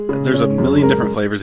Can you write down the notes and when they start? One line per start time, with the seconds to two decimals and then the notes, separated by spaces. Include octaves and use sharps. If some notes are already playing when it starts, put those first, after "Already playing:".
Already playing: G#3 G#4
0.09 C#3
0.34 C#4
0.58 F#2
0.82 G#3 A#4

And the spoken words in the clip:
there's a million different flavors.